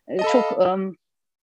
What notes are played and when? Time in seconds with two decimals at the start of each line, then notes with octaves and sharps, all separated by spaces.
0.19 D#5
0.21 A5
0.24 A4
0.27 B5
0.29 F5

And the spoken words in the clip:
çok